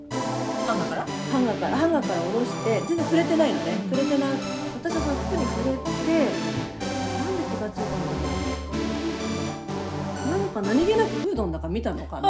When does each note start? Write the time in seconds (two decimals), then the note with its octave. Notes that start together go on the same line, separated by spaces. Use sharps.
0.11 B2 A3 C4 E4 B5
0.59 C6
1.06 F#2 D3 G3 B5
2.02 C3 E3 G3 B5
2.50 D6
2.98 A2 E3 A3 D4
3.93 C3 G3 D4 E6
4.41 E6
4.89 C3 F#3 A3 D6
5.37 C6
5.85 C3 E3 A3 E4 B5
6.33 A5
6.80 G2 F#3 C4 G5
7.76 F#2 D3 F#3 C4
8.24 C6
8.71 F#2 D3 A3 E4
9.20 D6
9.68 F#2 D3 G3
10.16 F#6
10.63 B2 A3 D4 E6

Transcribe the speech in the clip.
ハンガーから？ハンガーから。ハンガーから下ろして全然触れてないのね、うん。触れてない私はその服に触れてなんで気がついたんだろう。なんか何気なくフードの中見たのかな。